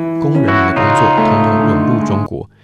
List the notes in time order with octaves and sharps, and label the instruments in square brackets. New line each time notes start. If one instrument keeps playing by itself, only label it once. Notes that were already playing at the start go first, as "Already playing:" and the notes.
Already playing: [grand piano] E3
C#4
[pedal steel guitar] E4 F#4
[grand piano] C#3 [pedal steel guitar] D#4 F4
[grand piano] A3
D3
G#3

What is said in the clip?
工人们的工作，统统涌入中国。